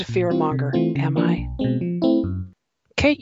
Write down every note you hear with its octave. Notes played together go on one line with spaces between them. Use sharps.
A#2
G3 C4 F4
C3
E3 A3 C4 F4
C#3
F3 A#3 D4
B1
B2 G#3 C4
F3
A3 C4 E4
F#2